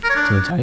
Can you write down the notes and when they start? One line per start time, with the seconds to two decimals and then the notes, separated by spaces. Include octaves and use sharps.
0.04 A#4
0.10 C#5
0.16 D4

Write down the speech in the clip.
怎么讲？